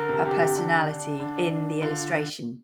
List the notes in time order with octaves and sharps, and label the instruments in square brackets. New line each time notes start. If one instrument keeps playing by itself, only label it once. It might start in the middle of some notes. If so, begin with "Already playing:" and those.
Already playing: [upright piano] D3 [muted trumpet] A#4
[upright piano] C3
[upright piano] D3 [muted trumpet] G4
[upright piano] C3
[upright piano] D3 [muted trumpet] D4
[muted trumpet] D4
[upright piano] D3 [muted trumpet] D4
[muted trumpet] D4
[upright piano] D3 [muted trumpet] F4